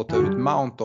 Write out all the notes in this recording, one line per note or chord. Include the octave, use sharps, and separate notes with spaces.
E3
F#4
D3
G3